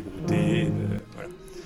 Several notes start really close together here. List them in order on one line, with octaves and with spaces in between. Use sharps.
D#3 F3 G#2